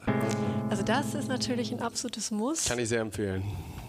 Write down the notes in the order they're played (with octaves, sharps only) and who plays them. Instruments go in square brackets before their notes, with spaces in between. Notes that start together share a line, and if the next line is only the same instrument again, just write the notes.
[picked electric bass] A2 C3 G#3